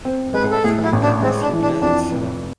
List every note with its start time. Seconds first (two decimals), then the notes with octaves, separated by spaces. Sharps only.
0.05 C4
0.34 G#3 B4
0.51 A4
0.64 A2 G#4
0.84 E4
0.93 A1
1.03 D4
1.22 G#3 C4
1.42 D4
1.52 E3
1.62 D4
1.81 F2 D4
2.11 F1